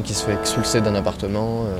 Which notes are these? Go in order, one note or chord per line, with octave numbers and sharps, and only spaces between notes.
A2 G#3 A#3 B3 E4 A4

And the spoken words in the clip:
qui se fait expulser d'un appartement.